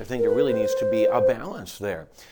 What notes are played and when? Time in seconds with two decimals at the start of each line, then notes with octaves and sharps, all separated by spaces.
0.19 A#4
0.28 B4
0.45 C5
0.63 C5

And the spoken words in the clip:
I think there really needs to be a balance there.